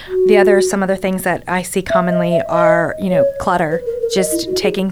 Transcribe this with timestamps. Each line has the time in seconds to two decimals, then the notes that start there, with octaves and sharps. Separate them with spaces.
0.08 F#4
1.90 E5
2.10 D#5
2.30 E5
2.51 D#5
3.10 C#5
3.71 B4
3.86 A#4
4.02 A#4
4.17 D#5
4.32 E4
4.47 F#4
4.63 G#4